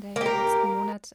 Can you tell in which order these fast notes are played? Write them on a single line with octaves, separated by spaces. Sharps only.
A#3 G4 A#4